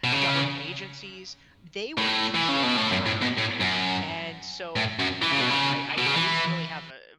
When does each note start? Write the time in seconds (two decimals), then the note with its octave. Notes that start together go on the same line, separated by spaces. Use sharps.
0.04 B2
0.12 C#3
1.98 A2
2.35 E3
2.49 C#3
2.63 B2
2.77 A2
2.91 F#2
3.06 A2
3.22 B2
3.37 A2
3.60 F#2
4.76 A2
4.99 F#2
5.22 E3
5.32 C#3
5.41 B2
5.50 C#3
5.98 B2
6.06 C#3
6.15 E3